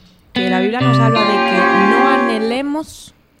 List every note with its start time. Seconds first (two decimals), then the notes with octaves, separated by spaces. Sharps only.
0.36 B3
0.81 C3 D5
1.16 A#3 C#4 F4 G4
1.56 C5 C#5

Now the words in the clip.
que la Biblia nos habla de que no anhelemos